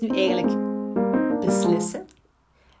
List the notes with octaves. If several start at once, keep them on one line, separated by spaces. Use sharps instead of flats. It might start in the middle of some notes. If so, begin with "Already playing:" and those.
C4 D#4
A#3 D4
G#3 C4
G3 A#3
C4 D#4
A#3 D4
G3 A#3
F3 G#3